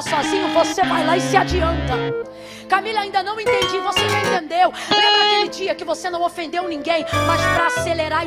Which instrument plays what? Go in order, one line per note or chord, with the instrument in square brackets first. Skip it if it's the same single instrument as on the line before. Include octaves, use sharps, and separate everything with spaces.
[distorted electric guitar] D2 C#3
[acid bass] D#4 [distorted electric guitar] G4 G#5
[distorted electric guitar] C#3 [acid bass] C4
[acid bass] D2
A#4
[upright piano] B4 C#7 [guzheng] F5
[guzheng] F#4 [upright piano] G7
[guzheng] G#2 A4 G#5 [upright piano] F7
[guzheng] C5 C#5 G5
F#3 B3 A#5
[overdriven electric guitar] G#4
[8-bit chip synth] G1 D6 G#6 [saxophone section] D4 D#4 D5
[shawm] F#4
B4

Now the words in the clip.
sozinho, você vai lá e se adianta. Camila, ainda não entendi. Você já entendeu? Lembra aquele dia que você não ofendeu ninguém, mas para acelerar